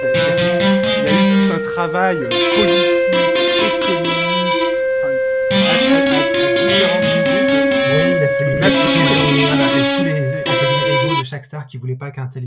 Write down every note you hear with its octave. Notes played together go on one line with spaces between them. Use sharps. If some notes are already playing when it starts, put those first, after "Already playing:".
Already playing: C5
E3
F3
G3
G#3
G3
A#4
C5
F4
E4
F4
F4
E4
F4
F4
E4
E4
E4 C5
G3
G#3
A#3
C4
C#4 C#5
C#4
E4
F4
F4
G3
G#3
G#3
C4
C#4
C4
C#4 C5
E4
C#4
E4
C#4
E4
C#4
E4
C#4
E4 C#5
C#4
E4 C5
C5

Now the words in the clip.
il y a eu tout un travail euh, politique, économique, enfin, à, à, à, différents niveaux. Ça, oui, il a fallu là, c'est joué. En fait. voilà, avec tous les entre guillemets égaux de chaque star qui voulait pas qu'un tel